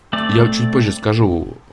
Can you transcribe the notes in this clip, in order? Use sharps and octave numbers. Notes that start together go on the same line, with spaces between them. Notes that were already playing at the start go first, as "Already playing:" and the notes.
A3 C4 D5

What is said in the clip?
Я чуть позже скажу,